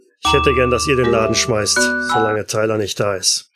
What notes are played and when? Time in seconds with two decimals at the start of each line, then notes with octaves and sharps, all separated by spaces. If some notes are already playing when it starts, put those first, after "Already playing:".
0.25 D#2 A#5 D6 E7
1.04 G#3 G4 A#4
1.22 E5
1.76 B3 F#4 D5 F#6
2.09 F#5 G#5 B5 E6